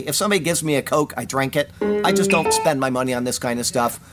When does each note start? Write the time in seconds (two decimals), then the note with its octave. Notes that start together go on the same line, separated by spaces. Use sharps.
1.81 G#3
2.07 G3
2.30 D#7
2.45 A4